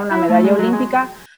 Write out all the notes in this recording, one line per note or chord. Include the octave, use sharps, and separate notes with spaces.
E4
A3
G#3
F#3
G#3